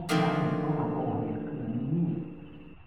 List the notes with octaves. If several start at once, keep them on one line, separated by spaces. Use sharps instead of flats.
D3 D#3 F3 F#3 A3 C4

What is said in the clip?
สาเหตุของมันโอ้เหตุคืออันนี้